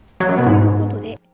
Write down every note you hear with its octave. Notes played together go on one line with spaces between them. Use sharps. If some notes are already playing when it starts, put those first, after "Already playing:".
F#3
F#2
B2
G#2